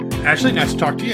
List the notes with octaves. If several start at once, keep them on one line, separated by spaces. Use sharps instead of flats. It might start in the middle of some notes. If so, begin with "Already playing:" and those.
Already playing: C3 F3 A3
C3 F3 A3